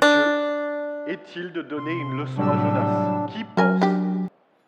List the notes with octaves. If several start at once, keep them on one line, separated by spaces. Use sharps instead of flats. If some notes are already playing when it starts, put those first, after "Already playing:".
D4
C3 C6
A2 F#3 G3 D4 E6
F#3 C#4 A#4 G#5
D4 G4